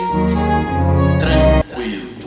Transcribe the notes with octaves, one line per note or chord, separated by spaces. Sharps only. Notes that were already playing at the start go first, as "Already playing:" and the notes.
Already playing: A#4
D#2 D#3 F#3
G#4
F2 C#3 F3
C#5
C2 C3 D#3 F#3 D#5